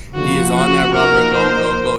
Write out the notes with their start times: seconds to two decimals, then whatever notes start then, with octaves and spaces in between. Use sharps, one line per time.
0.14 C#3 F3 A#3 F#4
0.55 F#4
0.93 F3 A#3 D#4 A#4
1.34 C5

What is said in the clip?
Mm-hmm. He is on that rubber, go, go, go.